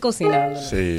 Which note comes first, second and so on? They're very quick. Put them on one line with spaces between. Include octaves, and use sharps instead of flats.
G#4 G#5 D5 F5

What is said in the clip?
cocinándolo. Sí,